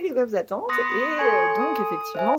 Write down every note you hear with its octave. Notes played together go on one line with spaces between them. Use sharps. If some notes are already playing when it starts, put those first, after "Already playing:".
B3 C6 D#6 A#6
A4 C#5 G#5 C6
D#6
C5 E5 G#5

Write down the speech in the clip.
les mêmes attentes et euh, donc effectivement